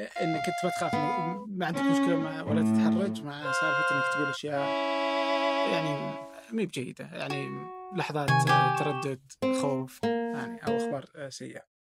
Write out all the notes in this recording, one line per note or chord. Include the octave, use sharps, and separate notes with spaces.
F5
B3
C#4
A2
C5 F5
C#4 E4
F#4
C3 D#3 G#5 C#6
G4 G#5
C#6 E7
C4
A#3
A#3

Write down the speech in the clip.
إنك أنت ما تخاف ما عندك مشكلة مع ولا تتحرج مع سالفة إنك تقول أشياء يعني مي بجيدة يعني لحظات آه، تردد خوف يعني أو أخبار آه، سيئة.